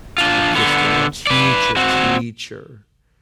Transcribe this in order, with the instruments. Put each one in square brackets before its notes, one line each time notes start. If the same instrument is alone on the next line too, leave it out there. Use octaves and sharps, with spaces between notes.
[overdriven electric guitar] D4 F4
D3 B3
B4 D5
C4 F#4